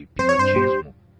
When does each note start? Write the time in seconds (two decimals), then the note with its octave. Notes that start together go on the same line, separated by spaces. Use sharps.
0.19 C4 C5
0.29 C#5
0.38 G2 C5
0.56 G4